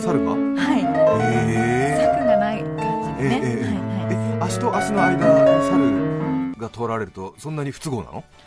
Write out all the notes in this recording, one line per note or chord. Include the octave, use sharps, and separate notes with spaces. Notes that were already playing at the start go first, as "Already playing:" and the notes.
Already playing: A3
C#4
C#4
F2
D#3 F5
D#5
A3 C5
F#5
D#2 F#5
D#2 F#5
F#5
F2 F5
D#5
F#1 F5
D#5
F#1 F5
D#3
A3 A5
C#2
A3
C3
A2
A2
A#3
F#3
F#1 F#5
C#3 F#5
C#3 D#5
D#5
F#1 C#5
C#4
D#3
F2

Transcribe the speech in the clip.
猿が？はい。へえ。柵がない感じでね、はいはい。え足と足の間に猿が通られるとそんなに不都合なの？